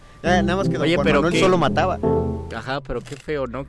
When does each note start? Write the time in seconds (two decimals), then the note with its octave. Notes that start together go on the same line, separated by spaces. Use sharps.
0.26 C2
0.61 C3 E3
0.96 C2
1.32 C3 A3
1.67 E1
2.03 E2 C3 A3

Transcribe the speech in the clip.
Nada, nada más que don Oye, Juan pero Manuel qué- solo mataba. Ajá, pero qué feo, ¿no?